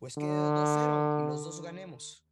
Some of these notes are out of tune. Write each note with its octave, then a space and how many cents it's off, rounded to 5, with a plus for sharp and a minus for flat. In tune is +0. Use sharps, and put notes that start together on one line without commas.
D3 +30